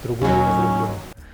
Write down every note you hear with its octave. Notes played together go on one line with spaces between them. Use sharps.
D#2 F#3 C#4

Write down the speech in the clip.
другой не влюблен.